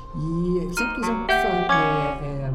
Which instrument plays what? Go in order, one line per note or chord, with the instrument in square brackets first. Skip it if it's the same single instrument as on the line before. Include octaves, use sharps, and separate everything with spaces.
[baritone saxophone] D#4 [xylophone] F6 D#7
[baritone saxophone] F#3
[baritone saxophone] G4 [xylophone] E5 F#5 G6
[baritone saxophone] C#4 [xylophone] D6 G#6 C#7